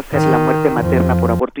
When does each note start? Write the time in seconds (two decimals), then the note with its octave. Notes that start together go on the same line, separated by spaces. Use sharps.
0.14 D#3
0.79 F2 F3